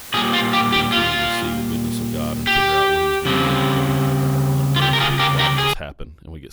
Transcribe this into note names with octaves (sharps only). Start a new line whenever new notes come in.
A#2 G3 G#4
F4
G4
G4
F4
G4
C#3 G3 C4
F4
G4
A#4
F4 G#4
G4 A#4
G4 A#4
G#4